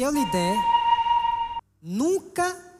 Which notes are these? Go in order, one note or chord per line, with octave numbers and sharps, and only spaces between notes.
A#5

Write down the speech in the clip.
eu lhe der, nunca